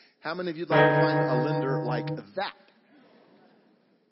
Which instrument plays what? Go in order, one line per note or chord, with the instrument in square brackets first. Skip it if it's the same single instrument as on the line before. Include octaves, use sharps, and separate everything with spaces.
[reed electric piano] D3 D#4 B4 G5 A#5 G#6